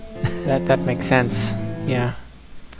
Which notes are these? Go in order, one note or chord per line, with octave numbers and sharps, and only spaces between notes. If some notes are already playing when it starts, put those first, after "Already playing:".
Already playing: A3
F3
F2
C#3
G3
A2
E3
G3